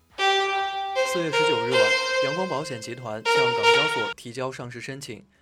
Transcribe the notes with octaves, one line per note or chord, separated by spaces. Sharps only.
G4
C5
A#4
C5
A#4
A#4